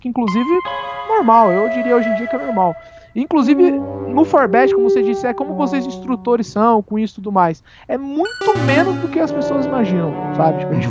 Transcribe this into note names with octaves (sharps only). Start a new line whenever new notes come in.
C6
G#4 C#5 F5 B5
E5
C#4
G2
G4
F#3
F#6
G4
A#2
C#4
A#1 D#2 E3 D4
D3 F#3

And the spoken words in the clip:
que, inclusive, normal, eu diria hoje em dia que é normal. Inclusive, no Forbet, como você disse, é como vocês instrutores são com isso e tudo mais. É muito menos do que as pessoas imaginam, sabe? Tipo, a gente uhum.